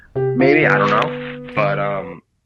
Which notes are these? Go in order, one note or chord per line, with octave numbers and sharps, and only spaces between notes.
C3 G4
D3 F4
D3 B3
D3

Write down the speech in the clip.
Maybe I don't know, but um,